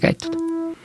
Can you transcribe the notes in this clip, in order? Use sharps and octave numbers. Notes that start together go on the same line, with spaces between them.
E4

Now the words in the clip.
käituda.